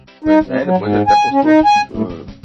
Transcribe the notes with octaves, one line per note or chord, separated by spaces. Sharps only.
D#4
C3
F#3
G#2
G#5
C#4
D#4
G#5
A2